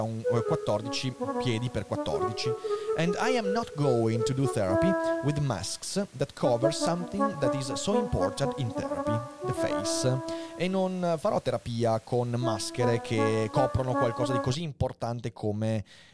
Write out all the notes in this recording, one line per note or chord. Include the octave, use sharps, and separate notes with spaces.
B4
A4
G#4
C#4
B3
C#4
B3
D4
G#4
F#4
A4
A4
G#4
A4
G#4
A4
B4
A4
B4
A4
F#4
E4
D4
E4
D4
B3
C#4
D4
C#4
B3
C#4
B3
C#4
D4
C#4
D4
C#4
D4
F#4
E4
D4
E4
E4
B3
C#4
D4
C#4
D4
C#4